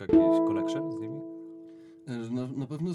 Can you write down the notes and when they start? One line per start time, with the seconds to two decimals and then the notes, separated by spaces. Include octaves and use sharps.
0.09 E4 A4